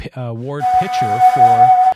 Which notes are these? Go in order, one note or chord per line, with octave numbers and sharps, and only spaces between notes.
F#5